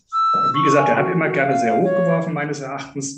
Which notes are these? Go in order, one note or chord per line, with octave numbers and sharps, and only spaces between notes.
E6
C#6
G#5
F#4
F#4
F5
C#5